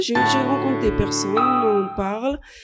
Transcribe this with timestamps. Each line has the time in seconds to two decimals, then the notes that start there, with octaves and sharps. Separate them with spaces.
0.15 A2 D3 F#4 A5
1.37 G5 D#6 E6